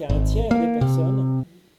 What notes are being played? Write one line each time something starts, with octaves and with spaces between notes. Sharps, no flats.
G#1
A#3
C3